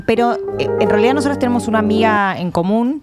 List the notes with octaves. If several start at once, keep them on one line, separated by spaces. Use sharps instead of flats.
G4
G#2 G4
G#4
A#4
G#4
A#4
G#4
G2
G2 G#4
G4
F4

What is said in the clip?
Pero eh, en realidad nosotros tenemos una amiga en común.